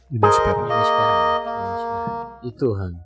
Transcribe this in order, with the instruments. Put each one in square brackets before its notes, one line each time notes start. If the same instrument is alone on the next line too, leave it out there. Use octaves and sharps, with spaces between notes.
[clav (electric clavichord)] G#4 [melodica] A#4 C5 D#5
[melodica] A#3 D#5
A#3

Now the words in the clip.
Inesperada. Inesperada. Inesperada. E tu?